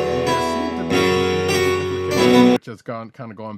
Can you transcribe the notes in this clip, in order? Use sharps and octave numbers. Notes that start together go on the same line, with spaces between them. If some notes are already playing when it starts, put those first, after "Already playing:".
Already playing: E2 D3 F#3
E4
F#2 C#3 F#3
G4
F#4
D4
B1 B2 F#3 E4
B3